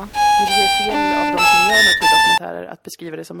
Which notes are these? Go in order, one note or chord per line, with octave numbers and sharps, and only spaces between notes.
G#5
G5
D4
G#5 E6
A6 A#6
A5 A6